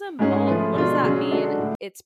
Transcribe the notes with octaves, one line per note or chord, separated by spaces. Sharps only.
G#2 G#3 C#4 G#4
F3 A3 F4 B4
B2 G#3 D4 F4
D3 F#3 C#4 G#4
G#3 D4 F#4 A4
A2